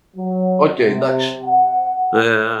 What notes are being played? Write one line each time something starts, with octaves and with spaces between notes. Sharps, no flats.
F#3
C3
F#5